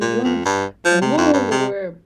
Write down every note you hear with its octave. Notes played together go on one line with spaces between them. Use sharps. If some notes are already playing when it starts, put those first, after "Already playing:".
A#2
F2
G2
F3
C3
F2
G2
C3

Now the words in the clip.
이런 번거로운 거를